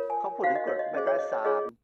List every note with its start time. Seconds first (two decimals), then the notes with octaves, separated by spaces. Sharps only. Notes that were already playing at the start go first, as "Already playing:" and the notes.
Already playing: F4 A#4 C#5
0.10 G#5
0.43 D#4 F#4 C5 F5
0.55 D#5
0.67 C#5
0.79 D#5
0.94 C#4 G#4 C5 D#5
1.07 C#5
1.19 D#5
1.32 C#5
1.44 F4 G#4 C#5 D#5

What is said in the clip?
เขาพูดถึงกรดโอเมก้าสาม